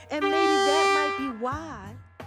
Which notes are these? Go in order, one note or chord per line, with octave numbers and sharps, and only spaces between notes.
G4